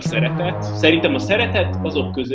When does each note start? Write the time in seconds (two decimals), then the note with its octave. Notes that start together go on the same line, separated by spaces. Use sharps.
0.05 E3
0.14 D#3
0.23 E3
0.34 D#3
0.44 G#2
1.32 F#2